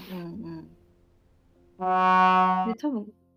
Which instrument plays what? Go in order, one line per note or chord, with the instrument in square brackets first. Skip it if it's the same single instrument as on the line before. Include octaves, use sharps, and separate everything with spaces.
[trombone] F#3 [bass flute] F#5